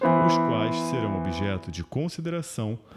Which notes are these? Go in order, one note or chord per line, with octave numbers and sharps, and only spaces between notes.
E3 B3 C5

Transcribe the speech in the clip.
os quais serão objeto de consideração